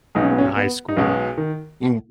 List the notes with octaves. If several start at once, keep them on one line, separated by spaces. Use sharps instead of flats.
B1 B2 G#3 D#4
C#4
B3
C#4
B3
D#4
B1 B2 G#3 C#4
D#3